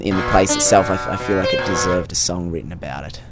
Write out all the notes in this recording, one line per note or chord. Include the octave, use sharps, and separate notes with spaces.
A#2
D4
B2
B2
C5
A#2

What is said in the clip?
in the place itself. I, feel like it deserved a song written about it.